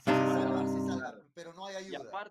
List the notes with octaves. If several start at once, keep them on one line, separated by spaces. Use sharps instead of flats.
G2 C3 D4 D#4